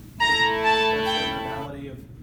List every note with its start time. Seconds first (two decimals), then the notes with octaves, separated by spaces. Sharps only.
0.21 A3 E4 A4 A#5
0.64 A5
1.06 G5